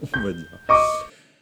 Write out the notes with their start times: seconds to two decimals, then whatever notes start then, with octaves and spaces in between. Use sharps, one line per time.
0.14 G6
0.69 D#5 C#6 D6